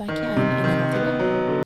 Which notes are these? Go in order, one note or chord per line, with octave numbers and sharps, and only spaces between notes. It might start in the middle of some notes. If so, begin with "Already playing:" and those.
D#3
C3
D#3
B3
F#3
D3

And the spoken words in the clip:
I can in a healthy way.